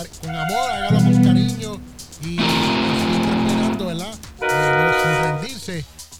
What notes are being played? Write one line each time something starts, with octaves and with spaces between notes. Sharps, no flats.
F5 F#5
B2 E3 G3 B3
A3 C4 F4 G4 A#4
D#4 F#4 A#4 B4 D#5 F5